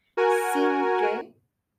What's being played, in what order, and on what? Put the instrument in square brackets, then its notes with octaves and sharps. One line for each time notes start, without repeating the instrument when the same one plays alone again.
[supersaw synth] F#4 A#4 G#5